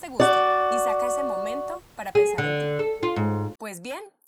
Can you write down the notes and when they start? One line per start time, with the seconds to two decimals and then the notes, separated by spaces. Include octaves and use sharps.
0.20 F#4 D5
2.15 G#4
2.38 D3
2.79 A4
3.03 F4
3.16 G#2